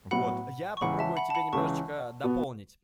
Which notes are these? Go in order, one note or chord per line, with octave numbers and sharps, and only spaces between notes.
A2 F#3 B3 F#4 F#5 B5
C#6
C#2 C#3 E3 F#5 B5
E5 A5
F#5 B5
A5
F#5 B5
C#2 C#3 E3 A5 C#6
B2 B3 F#4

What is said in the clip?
Вот. Я попробую тебе немножечко дополнить.